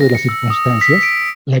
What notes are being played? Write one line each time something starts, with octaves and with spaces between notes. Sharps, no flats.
A#6
C#7
E6
D#6
B6
D7